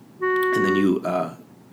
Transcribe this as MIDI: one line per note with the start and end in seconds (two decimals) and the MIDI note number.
0.22 0.90 66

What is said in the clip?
And then you, uh,